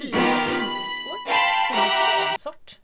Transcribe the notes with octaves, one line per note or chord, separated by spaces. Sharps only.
D#3 B3 F4 G4 A#4
B5
F5 G5 A5 B5 C6
G4 E5 F#5 A#5 B5 F#6